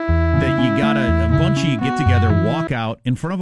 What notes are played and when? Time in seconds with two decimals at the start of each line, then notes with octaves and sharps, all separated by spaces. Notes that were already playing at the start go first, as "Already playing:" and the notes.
Already playing: E4
0.09 E2
0.33 C#3
0.58 C#4
0.83 A3
1.08 E2
1.31 C#3 E4
1.57 C#4
1.81 B3 F#4
2.06 F#2
2.30 E3 E4